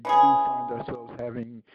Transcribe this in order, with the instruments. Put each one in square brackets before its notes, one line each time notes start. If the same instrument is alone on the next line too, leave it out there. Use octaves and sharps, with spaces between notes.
[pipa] E3 C#4 G#4